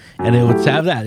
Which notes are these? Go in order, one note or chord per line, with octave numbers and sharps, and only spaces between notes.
F#2
F#3 A3 E4 G4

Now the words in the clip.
and it would have that.